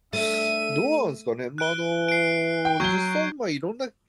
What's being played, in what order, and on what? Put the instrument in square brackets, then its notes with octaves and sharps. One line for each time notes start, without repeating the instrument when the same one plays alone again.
[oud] A3 [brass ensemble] D4 E5 [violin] D#7
[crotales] F#6 D7 G7
C7 D7
[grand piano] G5
[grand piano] F#3 G7 [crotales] C#6 G6 G#6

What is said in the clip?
どうなんですかね？まあ、あの実際、まあ、いろんな、